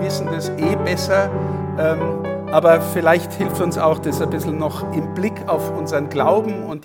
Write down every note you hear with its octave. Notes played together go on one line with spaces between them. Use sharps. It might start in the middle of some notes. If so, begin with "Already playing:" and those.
Already playing: G2 D3 G3
C#5
B4
F#4
F#2 D3 G3 G4
A4
C#5
B4
F#2 D3 G3
C#5
G2 E3 G3 B4
C#5
D5
G2 E3 G3 D5
F#2 C#3 E3 G3 G4
F#2 C#3 E3 G3
G2 E3 G3
G2 E3 G3
A2 G3 A4